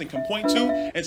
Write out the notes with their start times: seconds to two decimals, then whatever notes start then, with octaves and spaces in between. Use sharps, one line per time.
0.16 E5
0.44 D4 F4 B4 E5
0.56 F5
0.69 E5